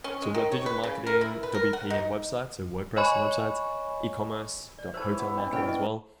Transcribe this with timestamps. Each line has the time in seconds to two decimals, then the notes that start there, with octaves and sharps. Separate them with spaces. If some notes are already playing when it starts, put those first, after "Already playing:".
0.04 C#4
0.22 G#3
0.34 D#3
0.52 C#5
0.66 B4
0.83 C#3
1.07 A#4
1.21 E4
1.43 B4
1.54 A#4
1.73 F#5
1.90 D#4
2.97 C#5 D#5 G#5 B5 C#6
4.79 D5
4.94 E3 C5 C#5 E5 A5
5.19 B3
5.37 C#4 D4 D#5
5.53 C#4 E4 B4 G5
5.69 D#5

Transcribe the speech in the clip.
So we've got digital marketing, WP and websites, so WordPress and websites, e-commerce, got hotel marketing as well.